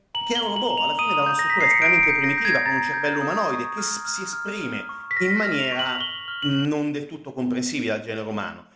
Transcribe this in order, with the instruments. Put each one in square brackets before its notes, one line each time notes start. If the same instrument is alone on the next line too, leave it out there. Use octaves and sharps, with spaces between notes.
[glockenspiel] A#5 F#7
G7
A#5
F#7
A#5
F7
D#6 D#7
G6
A#6
A#5 B6
C7
C#7
G6 D7
C#7
G6
A#6
G6
G#6
A#5 A6
G6
D#6
C#6
F6
F6
F6
F6
C#6
B6
F6 A#6
F6
F7
C#6
F#7
C#6 G7
F6
F#7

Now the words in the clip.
che è un robot, alla fine da una struttura estremamente primitiva, con un cervello umanoide, che si esprime in maniera non del tutto comprensibile al genere umano.